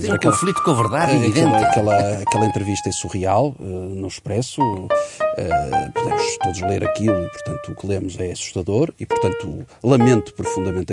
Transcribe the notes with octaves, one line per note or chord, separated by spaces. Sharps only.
F6
D#6
D6
D6
C6
G#5
G#5
G5
F5
G5
F5
A#5
G#5
A#5
D5
D#5
F5
G5
A#4
G#4
A#4
G5
F5
D#5
D5
A#4
G#4
A#4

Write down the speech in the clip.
dizer, um aquela, conflito com a verdade, aquela, evidente. Aquela, aquela entrevista é surreal, uh, no Expresso, uh, podemos todos ler aquilo e, portanto, o que lemos é assustador e, portanto, lamento profundamente